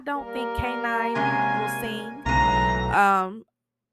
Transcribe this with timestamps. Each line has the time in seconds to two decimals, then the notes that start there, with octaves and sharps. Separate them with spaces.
0.17 G3 A#3 A#4
1.15 C3 G#3 C#4 G#5
2.26 B1 C#3 E3 F#3 G#3 A3 A#5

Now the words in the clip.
don't think K9 will sing. Um,